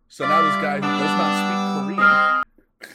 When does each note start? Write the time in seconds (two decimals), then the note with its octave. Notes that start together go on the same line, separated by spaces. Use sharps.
0.21 G3 F4 D5 E5
0.82 B3 D4 D6 E6
1.98 C4 G#4 D#5 D#6 F6